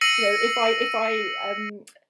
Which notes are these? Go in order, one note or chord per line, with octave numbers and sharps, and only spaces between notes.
E6 A#6 C7 C#7 D#7 F#7